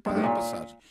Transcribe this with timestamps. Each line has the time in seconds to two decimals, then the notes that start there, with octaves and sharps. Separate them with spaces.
0.06 G2
0.15 A2
0.24 A#2